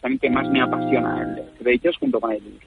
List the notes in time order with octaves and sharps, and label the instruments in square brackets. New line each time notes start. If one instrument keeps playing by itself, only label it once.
[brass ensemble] B2 F3 D#4 G4 F5